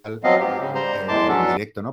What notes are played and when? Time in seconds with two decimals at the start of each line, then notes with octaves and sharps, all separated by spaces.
0.24 F3 F#3 B3 C4 D#5 F5
0.40 G#2 G4
0.60 C#3
0.75 G3 C5 A#5 C6
1.08 E2 A2 G#3 A5 C6 D6
1.28 F#3 B3 C#4 D4 A4